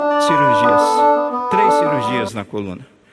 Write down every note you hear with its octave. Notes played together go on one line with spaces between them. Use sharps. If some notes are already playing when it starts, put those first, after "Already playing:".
Already playing: D4
D5
B4
D4
B3
A4
D4
B3
B3
A4
D4
B3
G3